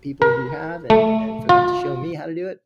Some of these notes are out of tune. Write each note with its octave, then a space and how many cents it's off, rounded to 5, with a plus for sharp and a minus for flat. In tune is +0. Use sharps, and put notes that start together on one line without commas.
A#4 +30
A3 +0
F4 +30